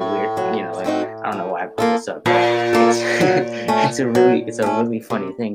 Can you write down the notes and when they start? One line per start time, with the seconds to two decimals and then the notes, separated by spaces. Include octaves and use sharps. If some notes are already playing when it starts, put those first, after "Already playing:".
Already playing: A2
0.37 F#3
0.84 A3 C4 D#4 F#4
1.32 F3
1.78 A#3 F4 A4
2.26 A#2 F3
2.73 A#3 F4 A4
3.21 F#3
3.68 A3 C#4
4.15 F#3
4.62 A3 C#4
5.10 C3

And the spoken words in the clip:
weird. You know, like I don't know why I brought this up, but it's it's a really it's a really funny thing